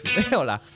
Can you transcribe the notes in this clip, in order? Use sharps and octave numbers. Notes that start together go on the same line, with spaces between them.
B3